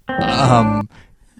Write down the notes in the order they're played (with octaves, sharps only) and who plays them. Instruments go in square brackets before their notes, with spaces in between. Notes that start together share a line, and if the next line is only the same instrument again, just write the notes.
[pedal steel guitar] C4
[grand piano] A1
[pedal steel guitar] C4
[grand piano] A1 [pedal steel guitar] D4